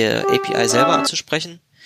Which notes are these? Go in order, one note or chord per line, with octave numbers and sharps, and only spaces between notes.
G4
C#4 D4 E5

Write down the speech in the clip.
äh, API selber anzusprechen.